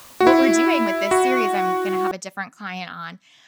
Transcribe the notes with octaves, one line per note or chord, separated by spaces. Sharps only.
F#4
E4
F#4